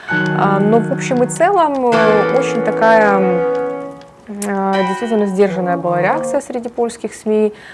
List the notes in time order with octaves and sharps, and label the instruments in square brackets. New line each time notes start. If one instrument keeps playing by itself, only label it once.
[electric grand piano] D#3 F#3 G#5 A5 F#6 C#7
[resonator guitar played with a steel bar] E3 A#3 A4 [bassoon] B3 [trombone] C#4
[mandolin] F#4 G5 B5
[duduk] E3
C#4
D#3
[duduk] A#3 [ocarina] C5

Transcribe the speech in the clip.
А, Но в общем и целом э, очень такая действительно сдержанная была реакция среди польских СМИ.